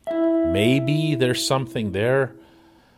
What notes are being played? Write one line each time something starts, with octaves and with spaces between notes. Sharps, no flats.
E4 E5